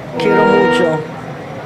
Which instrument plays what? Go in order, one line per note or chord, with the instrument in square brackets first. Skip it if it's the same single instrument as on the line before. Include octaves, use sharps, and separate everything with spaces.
[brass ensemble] E3 B3 A#4